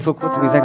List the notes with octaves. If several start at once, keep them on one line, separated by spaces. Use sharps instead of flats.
C4
E4
D4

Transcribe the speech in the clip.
vor kurzem gesagt,